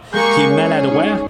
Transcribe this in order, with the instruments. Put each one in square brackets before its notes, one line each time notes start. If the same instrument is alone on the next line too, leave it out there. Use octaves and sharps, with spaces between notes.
[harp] G#3 G4 G6 [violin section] A#3 G#4 C#6
[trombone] C#4 [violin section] G#4
[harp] D#4 C#5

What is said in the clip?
qui est maladroit.